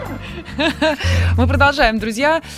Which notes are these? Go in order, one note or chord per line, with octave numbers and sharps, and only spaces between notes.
F2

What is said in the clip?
Мы продолжаем, друзья.